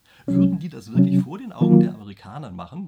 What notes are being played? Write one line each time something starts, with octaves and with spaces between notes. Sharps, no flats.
C2 C3 F#3 C#4
C3 F#3 C#4
D#3 F#3 A#3 F4